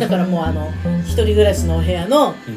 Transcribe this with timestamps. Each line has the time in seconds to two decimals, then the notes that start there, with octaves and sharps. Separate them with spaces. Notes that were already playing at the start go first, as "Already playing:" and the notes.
0.09 F#3
0.46 F2
0.85 F3
1.09 E2
1.57 E2